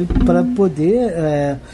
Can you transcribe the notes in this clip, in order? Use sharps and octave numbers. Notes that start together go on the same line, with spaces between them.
F4
C#4
B3